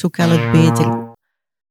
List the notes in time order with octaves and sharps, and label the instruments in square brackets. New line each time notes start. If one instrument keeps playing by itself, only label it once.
[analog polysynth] A#2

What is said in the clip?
hoe kan het beter.